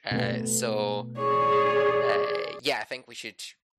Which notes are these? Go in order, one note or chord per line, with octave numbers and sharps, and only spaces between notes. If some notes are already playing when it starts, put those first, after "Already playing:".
B2 A3 B3
G#4 C#5 D5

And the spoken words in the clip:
Uh, so, uh, yeah, I think we should.